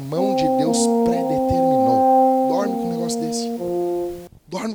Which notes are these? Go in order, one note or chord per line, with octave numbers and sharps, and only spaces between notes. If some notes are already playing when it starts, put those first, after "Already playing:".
C4
A#3
C4
A#3
F3